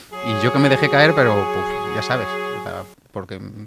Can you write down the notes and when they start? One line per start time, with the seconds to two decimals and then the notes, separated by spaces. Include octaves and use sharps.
0.12 F#3 G#4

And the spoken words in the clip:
y yo que me dejé caer, pero pues, ya sabes, porque